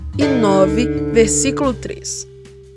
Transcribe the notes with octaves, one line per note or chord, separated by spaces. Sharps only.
D3 D4 D#4